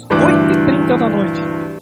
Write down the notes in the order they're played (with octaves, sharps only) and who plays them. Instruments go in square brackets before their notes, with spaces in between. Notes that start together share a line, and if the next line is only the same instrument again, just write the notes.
[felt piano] D2 G2 E3 D4 D6 F#6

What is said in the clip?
8h30 da noite,